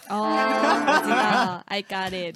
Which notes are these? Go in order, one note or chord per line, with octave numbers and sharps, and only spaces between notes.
D#3
C4
E2
D3
A3
D2
F#3
F#3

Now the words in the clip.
哦，我知道，I got it。